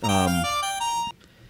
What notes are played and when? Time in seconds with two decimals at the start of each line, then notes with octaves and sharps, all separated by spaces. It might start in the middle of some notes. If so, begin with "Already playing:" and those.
0.04 A#5
0.08 G5
0.27 F5
0.44 D5
0.62 G5
0.80 A#5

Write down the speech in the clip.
Um,